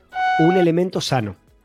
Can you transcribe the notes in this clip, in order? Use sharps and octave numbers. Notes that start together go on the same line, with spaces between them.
F#5